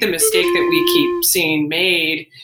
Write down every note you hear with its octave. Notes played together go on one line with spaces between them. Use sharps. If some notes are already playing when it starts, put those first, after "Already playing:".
A4
A4
F4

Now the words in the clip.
the mistake that we keep seeing made